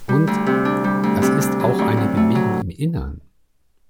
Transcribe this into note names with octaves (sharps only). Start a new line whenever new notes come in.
G3
D2
C3
D4
G3
D2
C3
D4
F#3
D2
C3
A3
F#3